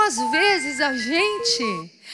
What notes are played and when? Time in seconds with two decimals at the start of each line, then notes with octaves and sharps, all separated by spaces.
0.18 A5
0.33 G6
0.49 C7
0.79 G#6
1.00 B6
1.19 C6
1.39 A#4
1.62 C#6